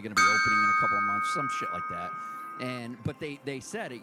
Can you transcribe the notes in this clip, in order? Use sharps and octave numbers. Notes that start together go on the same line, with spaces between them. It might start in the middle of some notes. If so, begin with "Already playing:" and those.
D#6 F6 G6 C#7